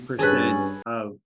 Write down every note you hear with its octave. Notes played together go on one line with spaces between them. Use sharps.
G2 C#4 G#4 A4 B4